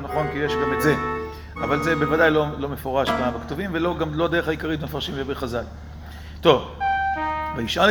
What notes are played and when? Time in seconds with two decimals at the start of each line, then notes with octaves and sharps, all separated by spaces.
0.08 G4 G#4 A#4 C5 F#5
0.46 B3 E4 F#4 A4
1.57 E3 A#3 D4 A#4 C#6 D#6
3.07 A#3 E4
6.81 G5
7.15 D#4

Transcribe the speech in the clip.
נכון? כי יש גם את זה. אבל זה בוודאי לא, לא מפורש בכתובים, ולא גם לא דרך העיקרית מפרשים בחז"ל. טוב, וישאל